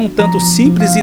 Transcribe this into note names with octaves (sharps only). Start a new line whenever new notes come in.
F3 A#5
F3
F3
F5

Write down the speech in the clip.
um tanto simples e